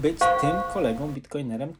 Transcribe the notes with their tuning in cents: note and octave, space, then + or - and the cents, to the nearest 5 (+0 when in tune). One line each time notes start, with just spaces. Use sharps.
C5 -25 F5 +0 C#6 +0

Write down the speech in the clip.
być tym kolegą bitcoinerem